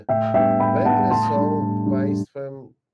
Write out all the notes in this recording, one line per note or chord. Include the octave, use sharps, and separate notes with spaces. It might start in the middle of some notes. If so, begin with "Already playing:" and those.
A2 E5 G5
G3 B3 D4 E5 G5
A2 G5 B5
G3 B3 D4 F#5 A5
A2 A5 C6
G3 D4
A2
G3 D4